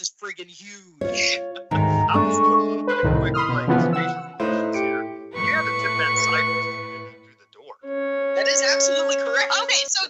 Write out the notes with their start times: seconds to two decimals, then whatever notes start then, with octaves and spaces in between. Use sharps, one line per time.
1.01 F4 C#5
1.71 D2 G#2 D#3 A#5
2.13 G#3 A3 D4 C#6
2.87 B4 C5
3.03 C2 A2 D#3
3.34 B5 C6 D#6 F6
3.49 B2
3.68 C#3 E3 F3 B3
3.93 F#5 E6
4.40 A2 D#4 B4 C5
4.74 G4 C#7 D7
5.36 A2 B4 C#6
7.87 C#4 C#5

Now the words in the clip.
is friggin' huge. I'm just doing a little bit of quick like spatial relations here. You had to tip that sideways to get in and through the door. That is absolutely correct. Okay, so